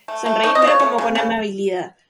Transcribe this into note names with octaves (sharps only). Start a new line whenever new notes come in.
A3
A3
D#4 C#5
D#5
C#3
C#5
A3
C#3
C#3